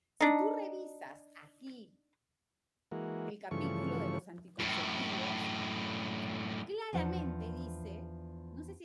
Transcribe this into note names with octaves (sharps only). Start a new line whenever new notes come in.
D4 D#4
E3 G#3 A#3 F#4
G2 C#3 E3 F3 A3 C#6
F#2 A2
E2 F3 D4 F#5 A5